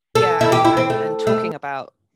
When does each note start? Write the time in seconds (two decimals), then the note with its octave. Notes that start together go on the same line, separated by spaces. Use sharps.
0.15 A4
0.41 E4
0.52 G4
0.65 E4
0.77 C4
0.90 A3
1.27 A3